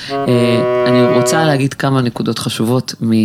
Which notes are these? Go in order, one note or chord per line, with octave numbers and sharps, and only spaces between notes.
C#3
B2